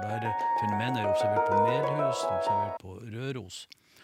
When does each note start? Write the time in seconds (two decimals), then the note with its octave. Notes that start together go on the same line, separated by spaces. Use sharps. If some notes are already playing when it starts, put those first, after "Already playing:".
Already playing: C#5 F#5
0.09 G#5
0.25 A#5
0.40 A#5
0.56 G#5
0.72 F#5
0.88 F#5
1.04 D#5
1.20 F#5
1.36 A#4
1.52 B4
1.68 B4
1.83 C#5
1.99 E5
2.23 G#5
2.46 A#5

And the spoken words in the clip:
det her fenomenet er observert på Melhus, det er observert på Røros.